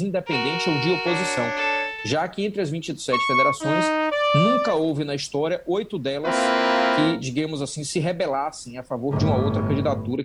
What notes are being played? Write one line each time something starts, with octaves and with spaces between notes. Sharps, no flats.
F#4 A#4
D4 C#5
A4
C#6
D#4
D5
A#3 C4 E4 F4 A#4 B4
G1 A2